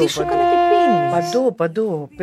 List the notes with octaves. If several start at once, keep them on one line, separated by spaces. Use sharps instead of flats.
F4